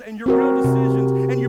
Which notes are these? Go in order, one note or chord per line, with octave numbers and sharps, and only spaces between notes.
C4 F#4 A#4
C3